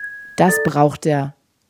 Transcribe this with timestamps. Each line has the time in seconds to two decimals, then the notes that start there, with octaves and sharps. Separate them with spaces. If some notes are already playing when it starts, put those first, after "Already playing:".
Already playing: G#6
0.47 E4 A4 D5 A6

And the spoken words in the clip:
das braucht der,